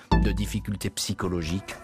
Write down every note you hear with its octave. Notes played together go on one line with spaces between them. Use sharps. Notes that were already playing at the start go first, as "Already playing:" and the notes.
A1 G2 E3 A5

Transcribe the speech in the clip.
de difficultés psychologiques.